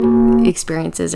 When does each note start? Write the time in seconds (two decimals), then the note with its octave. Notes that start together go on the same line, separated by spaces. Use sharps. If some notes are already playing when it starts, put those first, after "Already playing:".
Already playing: A#3 F#4